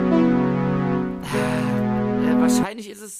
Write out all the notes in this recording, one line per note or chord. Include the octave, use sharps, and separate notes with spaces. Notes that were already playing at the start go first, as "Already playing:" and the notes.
Already playing: C#3 F#3 B3
E4
B2 G#3 B3